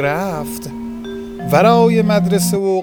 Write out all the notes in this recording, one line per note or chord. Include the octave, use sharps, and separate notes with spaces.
G4
A#3
A#3
G4
F3
F3
F3
A#3